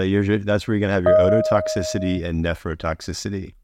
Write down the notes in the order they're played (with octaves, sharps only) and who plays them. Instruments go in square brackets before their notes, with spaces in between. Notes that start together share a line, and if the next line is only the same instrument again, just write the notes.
[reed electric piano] D#5